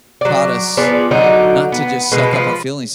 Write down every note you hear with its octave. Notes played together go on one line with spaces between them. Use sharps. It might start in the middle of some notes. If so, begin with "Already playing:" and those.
F#3 D5
F3 B3 G#4 D5
D3 F#3 D#4 D5
B3
B2 G#3 B4
F3 B4